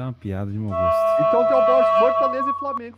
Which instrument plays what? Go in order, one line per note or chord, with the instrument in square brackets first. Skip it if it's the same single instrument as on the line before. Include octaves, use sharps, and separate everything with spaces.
[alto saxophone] E5 [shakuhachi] C#6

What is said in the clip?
é uma piada de mau gosto. Então tem o Borges, Fortaleza e Flamengo.